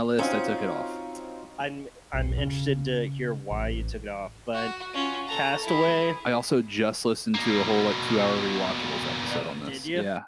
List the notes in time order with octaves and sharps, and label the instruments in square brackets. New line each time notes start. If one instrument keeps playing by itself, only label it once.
[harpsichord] C4 [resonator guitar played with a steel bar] C#4 [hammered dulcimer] D#4 F5 [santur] F4 F#4 C5
[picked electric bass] D#1 B1
C#3
A1
[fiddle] F#4
C#4 F4
A4 A#5
E4 G#4
[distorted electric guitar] B2 A#3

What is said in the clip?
list i took it off I'm I'm interested to hear why you took it off, but Castaway. i also just listened to a whole like two hour rewatchables episode Oh, on this did you? yeah